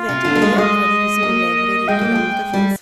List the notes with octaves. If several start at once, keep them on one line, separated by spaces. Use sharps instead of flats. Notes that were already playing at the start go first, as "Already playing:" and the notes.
Already playing: F4
C3
D3
G3
G#3
G#3 D#5
A#3
G#3 G5
A#3
G#3
G3